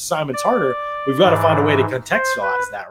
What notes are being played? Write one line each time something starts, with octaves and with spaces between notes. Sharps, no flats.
D5
G#2 E3
C5
B4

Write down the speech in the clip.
assignment's harder. We've got to find a way to contextualize that,